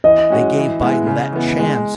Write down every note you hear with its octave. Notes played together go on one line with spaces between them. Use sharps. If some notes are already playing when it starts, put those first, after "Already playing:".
E3 D#5
G#3 C#4 F#4
E3
G#3 B3 E4
C#3
E3 B3
G#3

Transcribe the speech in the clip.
they gave Biden that chance.